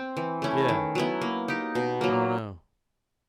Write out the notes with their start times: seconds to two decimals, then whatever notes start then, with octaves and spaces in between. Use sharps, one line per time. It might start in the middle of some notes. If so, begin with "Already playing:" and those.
Already playing: C4
0.17 E3
0.42 A3 C#4 E4
0.69 D#3
0.95 F#3 B3 E4
1.21 A#3
1.48 D#4 G4
1.75 B2
2.01 F#3 A#3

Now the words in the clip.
yeah, I don't know.